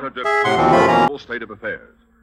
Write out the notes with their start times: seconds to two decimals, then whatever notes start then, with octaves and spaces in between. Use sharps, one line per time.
0.25 G#4 E5
0.44 A2 C3 F#5 C6
0.57 D#2 B2 E3 F3 C4
0.72 F#2 C3 F3 A3 F4 B5
0.88 B2 E3 A#3 C#4 A#5